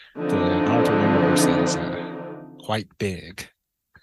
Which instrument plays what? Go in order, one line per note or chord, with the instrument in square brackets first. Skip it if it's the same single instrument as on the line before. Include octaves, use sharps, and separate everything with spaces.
[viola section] D3 E3 F3 C4 D4 D#4